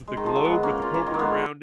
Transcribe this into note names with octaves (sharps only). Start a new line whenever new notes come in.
G#3
D#3
F3
F#3
G#3 B3
A#3 C#4
C#4 F4
A#3 C#4
D#3
A#3
G#3 B3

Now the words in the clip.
with the globe with the Cobra around